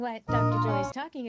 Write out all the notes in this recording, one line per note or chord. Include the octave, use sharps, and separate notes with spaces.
A#1 A#2 D4 A#4 D#5
F4
C#4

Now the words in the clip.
what Dr. Jory is talking